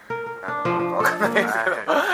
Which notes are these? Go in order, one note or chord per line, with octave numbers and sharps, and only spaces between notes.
A#4
A#4
D4
F3
F3
A4
A#3